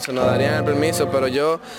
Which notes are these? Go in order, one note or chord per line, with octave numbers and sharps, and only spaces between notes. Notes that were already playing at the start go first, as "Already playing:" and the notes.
F#2 A#2 F3 G#3 D#5